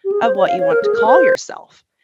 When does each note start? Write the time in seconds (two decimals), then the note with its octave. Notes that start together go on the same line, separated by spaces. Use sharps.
0.05 G4
0.12 G#4
0.24 C5
0.36 C#5
0.47 F5
0.60 C#5
0.71 A#4
0.84 G#4
0.95 A#4
1.07 C5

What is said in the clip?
of what you want to call yourself.